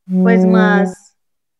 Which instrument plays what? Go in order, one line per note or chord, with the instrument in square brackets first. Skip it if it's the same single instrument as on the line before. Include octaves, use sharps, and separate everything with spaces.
[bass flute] F#3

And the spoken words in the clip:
pues más,